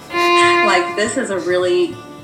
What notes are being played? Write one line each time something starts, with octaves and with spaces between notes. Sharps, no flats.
F4